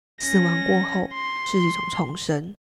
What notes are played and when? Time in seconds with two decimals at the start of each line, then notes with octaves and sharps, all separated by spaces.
0.21 C#4 A#6
1.13 C6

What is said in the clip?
死亡过后是一种重生。